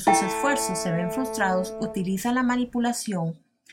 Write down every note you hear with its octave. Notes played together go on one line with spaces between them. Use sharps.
A3 E4 G5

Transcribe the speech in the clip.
sus esfuerzos se ven frustrados, utiliza la manipulación.